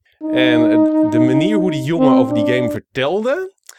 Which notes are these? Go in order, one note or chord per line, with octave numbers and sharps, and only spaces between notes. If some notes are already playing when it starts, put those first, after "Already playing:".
D#4
C4
D4